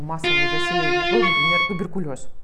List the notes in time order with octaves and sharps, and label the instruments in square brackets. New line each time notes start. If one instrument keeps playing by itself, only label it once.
[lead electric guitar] F4
[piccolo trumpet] C#6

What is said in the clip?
массового заселения. Был, например, туберкулез.